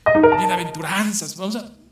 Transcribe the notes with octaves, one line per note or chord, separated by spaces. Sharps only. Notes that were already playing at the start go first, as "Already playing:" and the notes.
D#5
D#4
A#4
A5